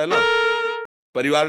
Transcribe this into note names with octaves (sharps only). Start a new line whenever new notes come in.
A4 A#4